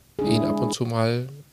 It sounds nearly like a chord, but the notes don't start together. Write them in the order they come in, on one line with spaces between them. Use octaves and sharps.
G#4 D4 G#3 E4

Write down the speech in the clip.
ihnen ab und zu mal